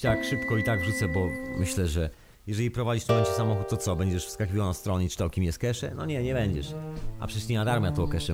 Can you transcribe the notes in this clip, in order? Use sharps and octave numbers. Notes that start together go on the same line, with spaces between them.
A3 A#3 C4 E4 E5 B6
G4 A#4 D5 E5 F5
F#2
C#2
D#3
A2
D3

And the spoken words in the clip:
tak szybko i tak wrzucę, bo myślę, że jeżeli prowadzisz w tym momencie samochód, to co, będziesz wskakiwał na stronę i czytał, kim jest Kesze? No nie, nie będziesz. A przecież nie na darmo tu o Kesze